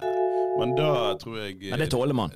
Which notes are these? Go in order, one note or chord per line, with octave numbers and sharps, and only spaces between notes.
F#4 A4 E5 F5 G#5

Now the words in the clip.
Men da tror jeg Men det tåler man.